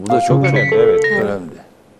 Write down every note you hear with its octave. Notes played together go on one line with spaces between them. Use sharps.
F5
C#3
C#7
B6
A4
A#6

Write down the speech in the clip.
bu da çok, çok önemli, evet. Önemli.